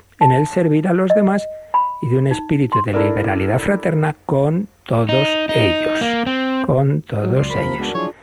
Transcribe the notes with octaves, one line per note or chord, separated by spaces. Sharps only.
A5
D#5
B5
D#4
C6
D4 E4 A4 A#4 D5
D#4
D#4
A#3
C4
F#3
C#2 F#3 D5 C6
D#2 F3 A#4 B5
E2 C3 C4
F#2 G#3 B3 D4 F#4
F3 F#3 D4 E4 F4 G#4 C#5